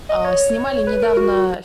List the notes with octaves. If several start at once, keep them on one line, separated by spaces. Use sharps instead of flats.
D#5
C#5
B4
A#4
F#4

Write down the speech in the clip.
э, снимали недавно